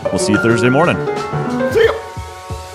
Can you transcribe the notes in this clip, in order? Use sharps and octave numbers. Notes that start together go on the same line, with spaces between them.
D5
F#3
F6
F#3
F6
A#6
D3
G#4
E6
D2
B3
C5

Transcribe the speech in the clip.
We'll see you Thursday morning. See ya.